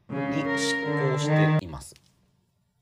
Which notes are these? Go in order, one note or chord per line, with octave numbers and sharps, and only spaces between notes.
C#3
A#4
D3
D#3